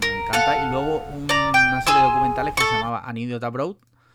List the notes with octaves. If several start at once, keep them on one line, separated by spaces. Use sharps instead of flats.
A#4
A4 F5 F#5
D5 A#5
G5
G#4 G#5 C6 E6
A4 C#6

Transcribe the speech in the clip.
me encanta, y luego una serie de documentales que se llamaba An Idiot Abroad,